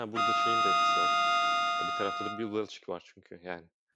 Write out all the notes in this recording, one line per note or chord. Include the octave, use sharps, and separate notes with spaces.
F5 D#6